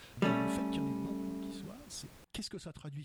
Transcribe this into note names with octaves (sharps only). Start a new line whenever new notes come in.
G3 A3 C#4